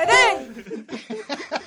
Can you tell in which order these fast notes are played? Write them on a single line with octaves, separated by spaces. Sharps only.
F5 E5 G4 C5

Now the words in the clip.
den!